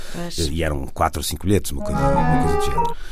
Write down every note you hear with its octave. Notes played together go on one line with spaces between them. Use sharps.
G#3
C#3 E3 C#4 D#6 E6
B3 A5
C4 C5
G4 G#4
E3 A#4 A#5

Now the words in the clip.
Pois. E eram quatro ou cinco bilhetes, uma coisa, uma coisa de género.